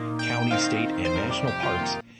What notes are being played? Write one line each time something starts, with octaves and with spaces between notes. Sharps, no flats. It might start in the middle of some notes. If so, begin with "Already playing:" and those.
Already playing: A#2 A#3 D#4
G5
D#3 C4 D#4 F5
C5
F2 C3 G3 A#4
G4
G4
F4
D#3 A#3 D#4 G4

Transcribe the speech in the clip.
county, state, and national parks,